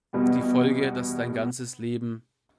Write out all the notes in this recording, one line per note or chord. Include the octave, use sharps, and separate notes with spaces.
E2 B2 G3